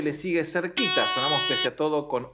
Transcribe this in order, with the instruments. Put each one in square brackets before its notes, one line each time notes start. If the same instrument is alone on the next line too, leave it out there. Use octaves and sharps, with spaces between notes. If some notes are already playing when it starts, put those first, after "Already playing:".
[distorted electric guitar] F#4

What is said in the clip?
le sigue cerquita, sonamos pese a todo con